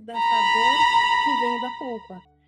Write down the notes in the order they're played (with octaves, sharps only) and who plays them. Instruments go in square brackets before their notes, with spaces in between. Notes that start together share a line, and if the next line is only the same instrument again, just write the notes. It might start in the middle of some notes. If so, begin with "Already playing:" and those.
[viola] A#5 B5